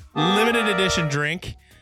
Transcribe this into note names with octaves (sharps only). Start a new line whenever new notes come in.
A#3 B3 G4 G#4 A5 D#6
A#4 D5 E5